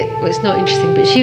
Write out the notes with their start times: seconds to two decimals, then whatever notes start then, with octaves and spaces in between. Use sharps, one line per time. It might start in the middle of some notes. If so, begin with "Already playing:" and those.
Already playing: A4
0.48 G4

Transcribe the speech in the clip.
it, was not interesting, but she